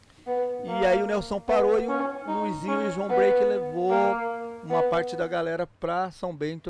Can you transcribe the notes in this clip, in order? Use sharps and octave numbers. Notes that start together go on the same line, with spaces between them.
B3
A#3
B3
C#4
D#4
C#4
B3
A#3
B3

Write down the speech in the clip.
E aí o Nelson parou e o Luizinho e o João Break levou uma parte da galera pra São Bento.